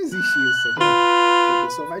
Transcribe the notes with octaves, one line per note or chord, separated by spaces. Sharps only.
F#6
F4 B4